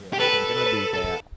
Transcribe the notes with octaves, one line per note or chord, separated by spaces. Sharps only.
G4
A4 B4
B4
A4